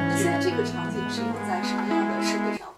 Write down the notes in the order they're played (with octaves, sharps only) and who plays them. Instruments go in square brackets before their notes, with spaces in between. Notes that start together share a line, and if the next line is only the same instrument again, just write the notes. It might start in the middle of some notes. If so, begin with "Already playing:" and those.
Already playing: [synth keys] G#2 E3 [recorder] C#4
[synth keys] E3
[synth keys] E3 [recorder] B3
[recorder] B3
[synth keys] E3
[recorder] B3
[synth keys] G#2
[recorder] B3
A#3
[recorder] G#3 [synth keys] B3
[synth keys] B3
E4
E4